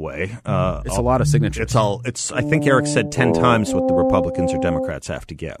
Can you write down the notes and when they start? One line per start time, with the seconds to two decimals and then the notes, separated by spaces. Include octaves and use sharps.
0.48 C#3
0.64 G#1
0.95 C2
1.19 D3
1.48 A#1
1.70 B2
2.32 D3
3.15 E2
3.66 C4
4.37 C4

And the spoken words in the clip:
way. Uh, It's a lot of signatures. It's all. It's. I think Eric said ten times what the Republicans or Democrats have to get.